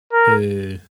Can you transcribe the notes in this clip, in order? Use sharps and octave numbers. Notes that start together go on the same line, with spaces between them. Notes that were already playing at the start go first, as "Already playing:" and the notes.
A#4